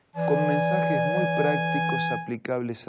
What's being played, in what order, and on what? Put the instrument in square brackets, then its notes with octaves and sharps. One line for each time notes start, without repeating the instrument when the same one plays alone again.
[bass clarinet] E3 [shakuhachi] D5 [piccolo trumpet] G#5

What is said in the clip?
con mensajes muy prácticos aplicables